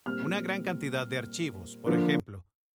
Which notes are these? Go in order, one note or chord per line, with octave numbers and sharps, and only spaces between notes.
A#2 G3 C4 F6
D3 F3 A#3 D4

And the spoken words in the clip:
una gran cantidad de archivos, por ejemplo,